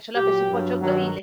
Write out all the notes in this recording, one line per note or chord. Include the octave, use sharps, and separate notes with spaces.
A#2 F#3 G4
G2 F#3
G2 D#3 F#3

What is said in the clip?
yo le ofrecí pochoclos y le